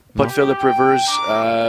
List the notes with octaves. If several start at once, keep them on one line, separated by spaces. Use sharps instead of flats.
G4
G5
D4 A#5 D6